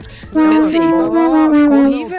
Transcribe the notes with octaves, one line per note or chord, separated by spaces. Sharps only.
D#4
E4
E4
D#4
D4
C#4